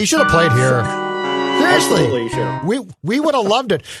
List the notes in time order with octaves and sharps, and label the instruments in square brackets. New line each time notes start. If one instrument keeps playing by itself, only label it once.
[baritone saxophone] D#3 [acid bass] G3 [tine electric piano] D6 F#6
[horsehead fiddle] F#4 B5
[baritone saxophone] C#3
[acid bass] C3 [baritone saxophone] D#4